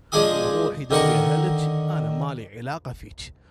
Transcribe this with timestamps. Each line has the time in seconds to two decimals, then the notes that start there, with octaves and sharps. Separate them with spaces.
0.12 F3 G#3 D4 G#4 G#5 D#6
0.91 D3 D#3 A#4 C#6